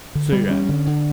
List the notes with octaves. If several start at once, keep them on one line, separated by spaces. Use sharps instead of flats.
D3
G3
C#4
D3
D3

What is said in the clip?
虽然